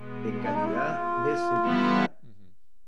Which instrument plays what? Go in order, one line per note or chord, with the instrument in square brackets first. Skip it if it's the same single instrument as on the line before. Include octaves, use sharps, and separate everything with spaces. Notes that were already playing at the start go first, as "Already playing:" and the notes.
Already playing: [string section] B2 G#3 B3
[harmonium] D4
D#4
E4
F4
[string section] E3 G3 B3 E4 A4